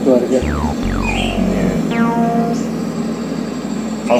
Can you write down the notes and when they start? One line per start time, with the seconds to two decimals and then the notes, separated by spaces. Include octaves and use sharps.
0.42 D2
0.83 F#1
1.91 A#3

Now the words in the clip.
keluarga. Iya. kalau